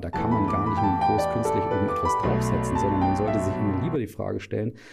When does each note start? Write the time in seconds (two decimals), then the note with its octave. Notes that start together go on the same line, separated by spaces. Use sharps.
0.13 E2 E3 A3 A5
0.31 B5
0.48 D6
0.66 B5
0.77 G5
0.83 A5
1.01 G5
1.18 D5
1.45 A4
1.71 B4
1.88 D6
2.05 B5
2.23 B1 B2 A3
2.75 A5
3.01 G5
3.28 E5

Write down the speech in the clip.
Da kann man gar nicht mehr groß künstlich oben etwas draufsetzen, sondern man sollte sich immer lieber die Frage stellen,